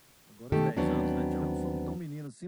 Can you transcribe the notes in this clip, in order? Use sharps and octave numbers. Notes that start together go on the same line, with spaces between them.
B2 D#3 A3 G4 A4
D#2 E3 F#3 B3 C4 D4